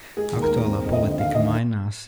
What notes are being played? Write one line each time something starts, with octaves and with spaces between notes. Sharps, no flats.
G#3 G#4
D#2
A#4
G#3
C4
F2
D#5
D3
D#2 F5
D#3 D#5